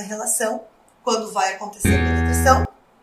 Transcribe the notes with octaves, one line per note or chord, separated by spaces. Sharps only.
E2